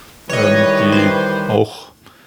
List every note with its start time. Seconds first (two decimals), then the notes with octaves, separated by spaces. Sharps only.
0.29 D#3 E3 G3 B4 C#5 D#5
0.92 C5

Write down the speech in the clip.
die auch